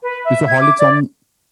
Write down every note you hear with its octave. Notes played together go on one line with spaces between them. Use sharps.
B4
E5
G#6
D6
D5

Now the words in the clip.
Hvis du har litt sånn